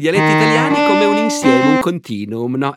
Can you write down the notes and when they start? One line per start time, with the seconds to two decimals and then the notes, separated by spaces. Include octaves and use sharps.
0.16 D#3
0.73 D4
1.43 C4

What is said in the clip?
dialetti italiani come un insieme, un continuum, no?